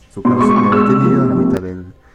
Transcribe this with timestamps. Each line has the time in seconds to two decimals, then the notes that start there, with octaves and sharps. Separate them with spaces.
0.25 B2 C6
0.40 G#3 C#6
0.56 B2 C#6
0.72 G#3 E6
0.88 C3
1.03 F3 A#3
1.19 C3
1.35 F3 A#3